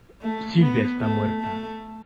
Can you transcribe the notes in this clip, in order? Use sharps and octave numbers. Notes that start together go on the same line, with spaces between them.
A3
B3
A3
A3